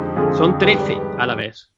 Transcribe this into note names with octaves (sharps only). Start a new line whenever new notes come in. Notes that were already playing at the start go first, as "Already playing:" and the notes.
Already playing: F2 D3 F3 G#3 D#4 G4
F2 D3 F3 G#3 F4 G#4
G#2 D#3 G3 G4 B4
B4 D5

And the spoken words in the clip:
Eh, son 13 a la vez.